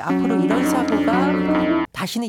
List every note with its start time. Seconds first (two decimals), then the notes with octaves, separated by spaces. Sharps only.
0.09 F#3 C#4
0.30 F#3
0.37 D4
0.50 F2
0.64 D#4
0.72 F2
0.92 F2 D4
1.13 F#3
1.20 D4
1.33 F2
1.48 D#4
1.55 F2
1.68 E4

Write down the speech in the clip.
앞으로 이런 사고가 다시는